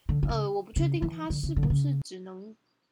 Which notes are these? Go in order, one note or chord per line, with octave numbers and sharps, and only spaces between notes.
D3
D3
C#3
C#3
E3
D3
C#3
D3
A#2
C#3